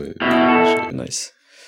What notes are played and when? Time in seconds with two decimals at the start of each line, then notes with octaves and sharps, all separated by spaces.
0.22 B2 E4
0.48 A4